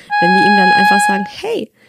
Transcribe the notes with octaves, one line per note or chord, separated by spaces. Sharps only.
G#5